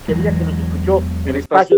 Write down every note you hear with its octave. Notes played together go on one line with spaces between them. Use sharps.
E2 E3 F#3 G#3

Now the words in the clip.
que diga que nos escuchó en el espacio